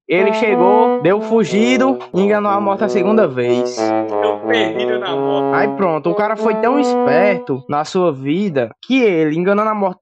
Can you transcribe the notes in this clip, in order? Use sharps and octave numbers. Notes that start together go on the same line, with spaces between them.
A3
B3
A3
B2
G#2
A2
B2
B2
A2
G#2
A2
B2
C#3
G#3
A3
B3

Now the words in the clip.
Ele chegou, deu fugido, enganou a morte a segunda vez. Eu perdido na morte. Aí pronto, o cara foi tão esperto na sua vida que ele, enganando a morte